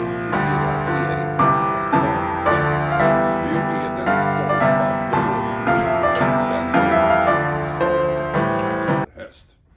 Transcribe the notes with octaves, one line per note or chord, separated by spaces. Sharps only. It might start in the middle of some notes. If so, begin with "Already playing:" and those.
Already playing: C2 A#2 F3
D2 D3 G3
G2 D3 F3
C2 C3 E3 G3 D6
F2 C3 E3 G3 A5
D2 D3 F3 D5
F5
E2 E3 G3 E5
E2 E3 G3
G2 D3 G3 F5
D5
E2 C3 G3 E5
C2 A#2 G3 A5
F2 C3 F3 F5
E5
D5
E2 C3 G3 E5
F2 E3 G3 F5
E5
F5
D2 D3 F3 D5
D2 D3 F3 C5
A2 E3 G3
C3 E3 G3